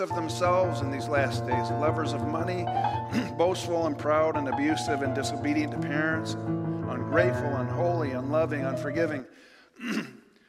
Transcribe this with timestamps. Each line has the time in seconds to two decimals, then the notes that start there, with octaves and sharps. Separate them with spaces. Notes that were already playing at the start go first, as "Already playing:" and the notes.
0.10 A#2 A5
0.28 A#2
0.45 A#2
0.63 A#2
0.81 A#2
0.98 A#2
1.16 A#2
1.33 A#2
1.51 A#2 A5
1.69 A#2
1.87 A#2
2.05 A#2
2.22 A#2
2.40 A#2
2.58 A#2
2.67 F#5
2.75 A#2 G5
2.84 G#5
2.93 A#2 A5
3.11 A#2
3.28 A#2
3.46 A#2
3.63 A#2
3.81 A#2
3.99 A#2
4.17 A#2
4.34 A#2 A5
4.52 A#2 G#5
4.69 A#2 F#5
4.87 A#2 F5
5.05 A#2 E5
5.22 A#2
5.41 A#2
5.58 A#2
5.76 E3
5.93 E3
6.12 A2
6.29 A2
6.47 E3
6.64 E3
6.82 A2
7.00 A2
7.12 E5
7.17 B2 D#5
7.35 B2
7.53 B2
7.70 B2
7.88 B2
8.06 B2
8.23 B2
8.41 B2
8.58 E3 E5
8.72 E3 D#5
8.85 D5
8.94 A2 D#5